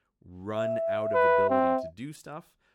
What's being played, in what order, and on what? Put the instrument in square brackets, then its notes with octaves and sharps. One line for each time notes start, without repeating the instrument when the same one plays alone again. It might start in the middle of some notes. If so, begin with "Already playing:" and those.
[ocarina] E5
[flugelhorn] B4
C4